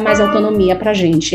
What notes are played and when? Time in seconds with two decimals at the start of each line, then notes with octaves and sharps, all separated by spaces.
0.07 D4
0.17 D5
0.27 D#4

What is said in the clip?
mais autonomia para a gente.